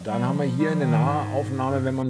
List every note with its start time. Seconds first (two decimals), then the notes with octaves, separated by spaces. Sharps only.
0.09 G3
0.24 F3
0.59 G3
0.70 F3
0.80 D#3
1.03 G#2
1.67 G2